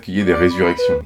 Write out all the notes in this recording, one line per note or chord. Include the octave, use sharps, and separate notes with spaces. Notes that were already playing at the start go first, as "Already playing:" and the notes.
D5
B5
B4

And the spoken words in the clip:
qu'il y ait des résurrections.